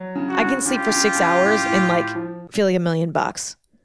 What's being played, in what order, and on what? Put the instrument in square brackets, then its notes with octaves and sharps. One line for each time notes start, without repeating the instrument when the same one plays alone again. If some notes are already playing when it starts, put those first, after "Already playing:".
Already playing: [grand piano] F#3
C#3
[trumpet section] F#4
[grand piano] C#3
[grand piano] C#3 [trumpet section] F4 G4
[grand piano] C#3
C#3
A2
A2
A2
F3